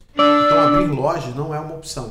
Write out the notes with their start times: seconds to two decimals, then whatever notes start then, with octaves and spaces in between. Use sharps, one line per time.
0.19 D4 D5 E6